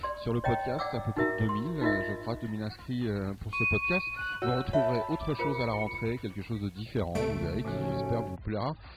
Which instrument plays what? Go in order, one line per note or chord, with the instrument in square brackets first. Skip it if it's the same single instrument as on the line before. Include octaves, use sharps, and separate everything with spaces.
[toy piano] D5 C6
C#5 D#5 G5 A#5
D5 F#5 D6 E6
D#4 F#4 A#4 E5 A#5
C6
D#4 F4 A#4 D#5 E5
[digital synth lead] C#6 [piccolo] D#7
[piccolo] F#6
[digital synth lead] F#4 [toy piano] C#5 [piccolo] E6
[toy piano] C#5 E5 [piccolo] A5 [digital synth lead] B5
[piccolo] D6
[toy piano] F4 A#4 C5 [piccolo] C#7
[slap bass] C#2 [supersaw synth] A3 D7
[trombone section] D#2 F#3 C#4 [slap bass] A2 [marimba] C#3 F3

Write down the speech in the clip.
sur le podcast, un peu plus de 2000, euh, je crois, 2000 inscrits pour ce podcast. Vous retrouverez autre chose à la rentrée, quelque chose de différent. Vous verrez qui, j'espère, vous plaira.